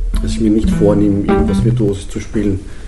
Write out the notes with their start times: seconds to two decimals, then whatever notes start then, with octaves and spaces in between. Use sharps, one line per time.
0.14 A3
0.64 F#3
0.72 E3
1.28 G3
1.39 A3
1.48 G3
1.58 B2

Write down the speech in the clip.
als ich mir nicht vornehme, irgendwas Virtuoses zu spielen,